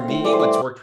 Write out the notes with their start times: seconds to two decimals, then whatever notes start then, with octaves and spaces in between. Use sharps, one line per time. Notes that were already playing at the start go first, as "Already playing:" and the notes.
Already playing: C4 F5
0.08 A2
0.24 E3 D5
0.33 C5
0.40 G3 D5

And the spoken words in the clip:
me, what's worked